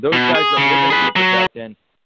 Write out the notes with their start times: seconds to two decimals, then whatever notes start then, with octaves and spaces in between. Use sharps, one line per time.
0.13 B2
0.35 G#4
0.57 C#3
0.90 G#4 B4
1.16 F#3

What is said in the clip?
those guys that we're going to be protecting,